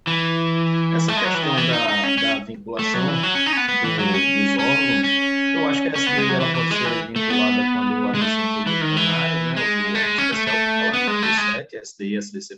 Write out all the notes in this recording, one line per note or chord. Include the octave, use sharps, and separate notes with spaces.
E3
A3
G#3
F#3
E3
D#3
E3
D#4
D#4
C#4
C#4
A3
F#3
E3
F#3
C#4
D#4
C#4
B3
B3
E3
F#3
C#4
C#4
C#4
C#4
B3
G#3
F#3
E3
E3
G#3
E3
A3
B3
G#3
A3
E3
D#3
E3
G#3
A3
G#3
C#4
A3
A3
B3
G#3
A3
G#3